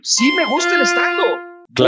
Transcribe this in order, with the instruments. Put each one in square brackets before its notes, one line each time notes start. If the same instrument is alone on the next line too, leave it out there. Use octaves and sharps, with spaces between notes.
[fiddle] C6
F4